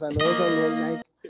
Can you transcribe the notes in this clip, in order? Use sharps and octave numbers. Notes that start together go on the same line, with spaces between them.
A#3 D#5